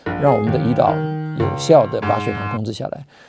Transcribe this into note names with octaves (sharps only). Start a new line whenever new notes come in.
A#1
G#4
D#2
D#3
C#2
G#2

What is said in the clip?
让我们的胰岛有效的把血糖控制下来。